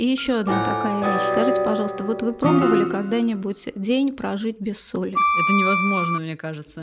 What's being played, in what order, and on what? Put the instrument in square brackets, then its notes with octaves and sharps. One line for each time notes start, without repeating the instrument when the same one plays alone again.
[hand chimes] F6
[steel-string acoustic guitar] F2 A2 F#5 [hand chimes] E4 G#5 D6
[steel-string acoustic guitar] B2 F#3 G3 [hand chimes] D5 D#6 A6
[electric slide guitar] E3 C#4 F4 [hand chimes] C4 D#6
[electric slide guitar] F4 F#4 [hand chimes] E6
[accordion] D6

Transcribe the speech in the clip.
И еще одна такая вещь. Скажите, пожалуйста, вот вы пробовали когда-нибудь день прожить без соли? Это невозможно, мне кажется.